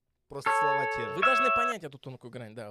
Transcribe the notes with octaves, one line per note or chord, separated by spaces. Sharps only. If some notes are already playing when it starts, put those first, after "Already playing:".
A4 C#5
C#5 E5